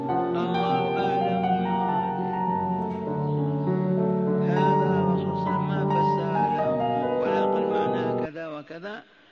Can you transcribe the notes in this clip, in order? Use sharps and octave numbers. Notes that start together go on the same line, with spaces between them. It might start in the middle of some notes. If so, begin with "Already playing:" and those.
Already playing: C3 A#3 C#4 A5
F3 F#5
A#3
G5
C3
F#3 G5
F5
F#2
F#5
A#3
A#5
C#3 A5
F#3
A#5
F#2
A3
D3
C#4
F#3
A3
D3
G3 A#5
F#2
F#2
D3 B5
G3
A#5
F#2
A#3 G#5
D#5
B2
F5
D4
B4
G3 A4
A#3
G#4
B2